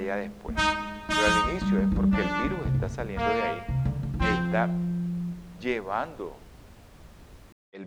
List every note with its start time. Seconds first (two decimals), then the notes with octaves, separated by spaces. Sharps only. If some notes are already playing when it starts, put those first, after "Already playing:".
Already playing: G#3
0.48 A#3
0.57 G#3 D#4
1.09 F3 D#4
1.27 F3
1.44 F3
1.62 G3
1.78 G3
1.92 F3
1.96 G3
2.12 F3 D4
2.44 D#3
2.47 D3
2.65 C3
2.74 G#2
2.83 A#2
3.00 G2
3.17 G#2 A#3
3.68 C3
3.85 D3
4.03 D3
4.14 D#3
4.20 F3 C4